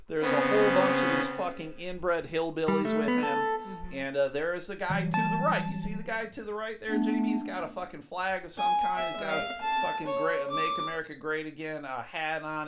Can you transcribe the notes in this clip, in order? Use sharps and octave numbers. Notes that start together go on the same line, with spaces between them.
C#3 B3 C4
G3
A3
B3
A4
E3 F#3 G3
A5
A3 B3 D4
G#5
E5
F5
A5
C#5
D6